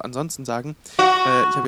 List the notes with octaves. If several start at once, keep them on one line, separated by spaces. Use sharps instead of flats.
F#4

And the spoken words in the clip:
ansonsten sagen, äh, ich habe